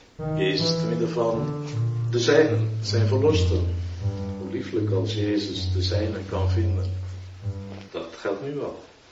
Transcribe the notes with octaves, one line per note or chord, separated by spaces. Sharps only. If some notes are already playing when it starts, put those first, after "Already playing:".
D#3
E3
D3
A#2
A2
G#2
F2
G2
G#2
G2
F#2
G2
F#2
G2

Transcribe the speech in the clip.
Jezus te midden van de zijnen, zijn verlosten. Hoe lieflijk als Jezus de zijnen kan vinden. Dat geldt nu al.